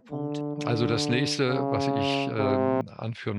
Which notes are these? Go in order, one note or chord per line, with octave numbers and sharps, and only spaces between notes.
D3
D3
C#3
C3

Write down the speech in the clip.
Punkte. Also das nächste, was ich äh, anführen